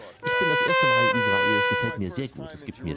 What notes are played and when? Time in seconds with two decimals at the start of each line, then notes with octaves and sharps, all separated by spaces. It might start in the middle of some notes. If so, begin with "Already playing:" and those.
0.25 B4
0.69 C5
1.13 B4